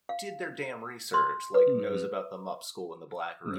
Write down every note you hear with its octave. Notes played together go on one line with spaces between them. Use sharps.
F5
C6
B4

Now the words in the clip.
did their damn research, like Mhm. knows about the MUP school and the black rooms.